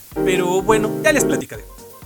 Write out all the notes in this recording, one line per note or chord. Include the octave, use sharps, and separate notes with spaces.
D#3 G3 C4 G4 A#4
C3 D#3 A3 C4
D#3 F#3 A3 C4 G4 A#4